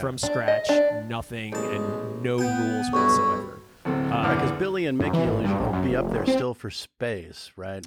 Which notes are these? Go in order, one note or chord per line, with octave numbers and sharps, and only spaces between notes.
D4
D#5
D4
A1 B2 G3 G#3 A5
B3 F#5 G5
B1 G2 E4 C#6
D1 C3 C4 A4
F#1 E2 D3 D6 F6
F#2
E3
G#1
G2
A#1
F#2
F1
F#1
C4